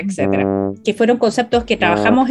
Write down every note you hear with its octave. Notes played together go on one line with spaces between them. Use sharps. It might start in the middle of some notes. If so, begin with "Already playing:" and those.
G2
G#2